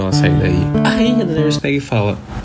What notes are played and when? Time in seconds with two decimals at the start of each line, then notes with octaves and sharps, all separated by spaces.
0.12 D3
0.43 D3
0.75 A3
1.06 D3
1.37 D3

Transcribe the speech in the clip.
ela sair daí. Aí a Daenerys pega e fala,